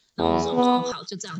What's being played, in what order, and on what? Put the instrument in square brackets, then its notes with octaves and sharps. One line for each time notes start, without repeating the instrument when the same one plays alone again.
[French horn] E2
B3